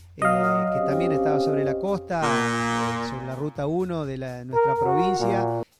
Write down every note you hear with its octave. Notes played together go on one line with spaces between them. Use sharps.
F#3 D#5 F5
C4 C#4 G4
A#2
A#4
F#4
A#2